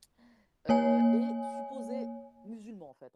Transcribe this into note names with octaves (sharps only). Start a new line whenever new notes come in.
A#3 C#5 G#5